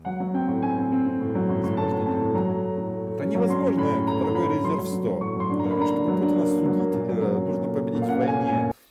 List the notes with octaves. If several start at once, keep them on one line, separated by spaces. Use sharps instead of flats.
F#3 F#5
F#3
C4 G5
A2
C4 G#5
C4
C4
C4
A2
F#3
A2
A2
A2 A5
A2
C4 A5
A2
F#3 A#5
A3
A3
A2
A3
A3
C#4
F#3
C#4 C6
C#4
A2 B5
A3
A3 A#5
A2 A#5
C#4 B5
A3
F#3 C6
F#3
F#3
F#3
A2 C#6
F#3 C6
D4
A#5
A#3
B5
D4 A#5
D4
F#3
D4
A#3
D4
F#3
A#3
A#2
F#3
F#3
C#4
A#2
A3
A3
A#2
F5
C#4 F#5
A3 G#5
C#4
G#5
A#2